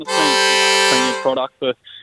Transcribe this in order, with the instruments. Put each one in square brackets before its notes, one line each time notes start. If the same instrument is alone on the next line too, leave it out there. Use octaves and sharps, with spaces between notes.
[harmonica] G3 A4 C5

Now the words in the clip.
It's been, you know, a premium product for